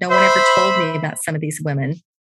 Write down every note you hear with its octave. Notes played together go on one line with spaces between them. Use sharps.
C5 E5 B5